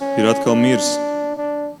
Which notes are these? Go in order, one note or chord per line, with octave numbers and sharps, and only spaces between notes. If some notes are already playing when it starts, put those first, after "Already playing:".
Already playing: C#4
D4
D4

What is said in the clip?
ir atkal miris.